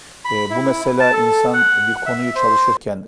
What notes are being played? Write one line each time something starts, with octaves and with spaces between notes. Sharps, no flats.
B5
E4
A5
A4
F#5
E5
C5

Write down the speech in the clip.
E, bu mesela insan bir konuyu çalışırken